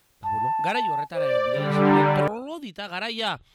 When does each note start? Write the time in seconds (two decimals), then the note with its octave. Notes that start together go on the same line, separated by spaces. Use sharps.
0.24 A5
0.74 A5
1.15 C5 D5
1.52 D3 G3
1.89 A#5